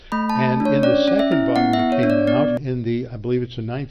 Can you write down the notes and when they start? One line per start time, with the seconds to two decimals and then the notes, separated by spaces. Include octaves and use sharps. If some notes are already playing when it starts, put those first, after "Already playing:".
0.12 A3 B5
0.30 A5
0.35 A3
0.60 D4
0.65 C#5
0.83 C#4 D5
1.08 C#4
1.19 E5
1.32 E4
1.56 B3 F#5
1.73 E5
1.79 B3
1.92 C#5
2.03 D4
2.10 D5
2.27 B3 D5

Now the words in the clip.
And in the second volume that came out, in the, I believe it's the ninth